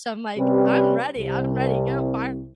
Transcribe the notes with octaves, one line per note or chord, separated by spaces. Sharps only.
C3 G3 C4 C#4 B4
C2